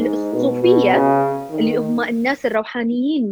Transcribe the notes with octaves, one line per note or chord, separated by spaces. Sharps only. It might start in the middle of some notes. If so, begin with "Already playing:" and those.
Already playing: G#2
B2
B2
C#3
D#3